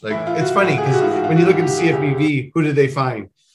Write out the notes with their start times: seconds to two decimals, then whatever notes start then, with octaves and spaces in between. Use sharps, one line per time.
0.10 A2 E3 E4
0.27 F4
0.41 F#4
0.56 A2 E3
0.78 G#4
0.85 G4
0.94 F#4
1.01 G#2 E3 F4
1.13 F#4
1.24 F4
1.36 F#4
1.47 G#2 E3 G4
1.62 G4
1.78 G#4
1.92 E2 C#3 E3 G4
2.07 G4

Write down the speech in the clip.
Like it's funny because when you look at the CFBV, who did they find?